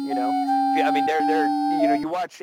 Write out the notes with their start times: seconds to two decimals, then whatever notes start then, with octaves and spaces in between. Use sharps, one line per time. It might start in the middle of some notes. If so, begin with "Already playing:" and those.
Already playing: C#4
0.10 F#5
0.47 G5
1.20 D4
1.79 E5
1.87 F5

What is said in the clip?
You know, I mean, they're they're you know, you watch.